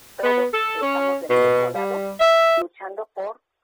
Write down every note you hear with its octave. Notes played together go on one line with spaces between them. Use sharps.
B3
A4
C#4
B2
G3
E5